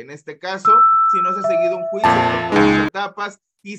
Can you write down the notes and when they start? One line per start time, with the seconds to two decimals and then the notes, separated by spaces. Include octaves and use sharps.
0.65 E6
1.44 E5
2.04 F2 A#2 A5
2.52 C#2 G#3 D#4